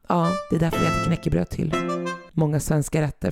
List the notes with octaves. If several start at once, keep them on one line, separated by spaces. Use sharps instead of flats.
D5
A2 F3 C4 F4 A4 E5
F3 C4 F4 E5
D5
C5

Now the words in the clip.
Ja, det är därför vi äter knäckebröd till många svenska rätter.